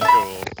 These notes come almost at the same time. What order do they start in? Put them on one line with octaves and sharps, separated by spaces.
E5 A5 B5